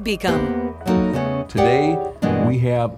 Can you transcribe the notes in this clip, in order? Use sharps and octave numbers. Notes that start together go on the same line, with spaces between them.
A#3 B3 G4 B4 C5
F#3 G3 A#3 D#4 F#4 A4
C#3 A3 B3 C#4
G4 G#4 C#5 D5 F#5 G5
G2 B2 E3 G#3 A#3 D4